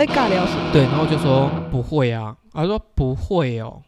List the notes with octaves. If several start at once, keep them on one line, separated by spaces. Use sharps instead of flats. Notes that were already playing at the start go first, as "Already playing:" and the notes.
F2 E3 B3 D#4 F4